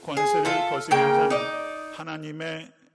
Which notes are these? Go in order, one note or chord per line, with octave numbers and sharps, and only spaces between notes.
G#4
F4 A4 E5
C#3 A#3 G5
D#4 D5